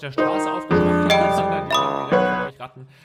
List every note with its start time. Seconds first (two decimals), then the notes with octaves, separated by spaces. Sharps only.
0.18 D#3 D#4 C5
0.71 F2 G#3 D4
1.10 G3 D#5 G5 D7
1.71 C#2 E5 B5 D#6
2.12 B1 B3 B4 C#5